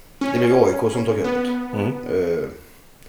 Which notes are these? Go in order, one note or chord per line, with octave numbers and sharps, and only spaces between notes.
C#4
B3